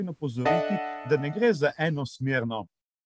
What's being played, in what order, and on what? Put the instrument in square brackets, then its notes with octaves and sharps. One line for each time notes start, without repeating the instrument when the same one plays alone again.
[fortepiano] D4 A4 D#5 E5 F#5